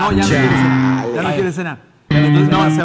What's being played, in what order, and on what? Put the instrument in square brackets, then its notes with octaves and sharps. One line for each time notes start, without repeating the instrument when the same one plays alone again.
[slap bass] G2
C3
C3
D3
D#3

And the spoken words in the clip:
no, ya no quiere cenar. Ya no quiere cenar. Ya no Entonces, no, se